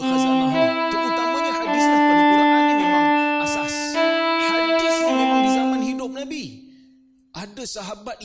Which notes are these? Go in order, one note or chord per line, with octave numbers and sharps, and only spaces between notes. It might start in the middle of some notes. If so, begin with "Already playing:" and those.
Already playing: C4
E4
D4
D4
E4
C4